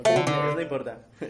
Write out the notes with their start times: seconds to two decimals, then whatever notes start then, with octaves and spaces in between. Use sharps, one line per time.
0.05 A3
0.16 D3
0.27 D3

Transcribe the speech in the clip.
Ok, Fowler. Eso no importa.